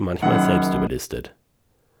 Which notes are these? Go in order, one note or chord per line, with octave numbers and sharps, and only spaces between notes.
F#1 F#2 D#3 F#5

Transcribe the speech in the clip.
manchmal selbst überlistet.